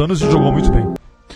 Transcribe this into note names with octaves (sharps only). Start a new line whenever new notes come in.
C2 G#4
G4
C3
F3 G4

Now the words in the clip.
anos e jogou muito bem.